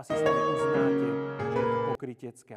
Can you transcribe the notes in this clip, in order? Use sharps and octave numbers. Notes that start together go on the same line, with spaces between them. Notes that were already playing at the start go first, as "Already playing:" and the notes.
D#3 A#3 D#5
C#5
A#4
C#3 F#3 A#3
A#2 A#3 G#4
B4
A#4